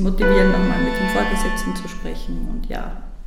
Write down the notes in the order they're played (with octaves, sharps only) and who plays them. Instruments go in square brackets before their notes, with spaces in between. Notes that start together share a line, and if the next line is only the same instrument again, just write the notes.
[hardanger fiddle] A3 A5 [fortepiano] B4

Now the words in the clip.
motivieren, nochmal mit dem Vorgesetzten zu sprechen. Und ja,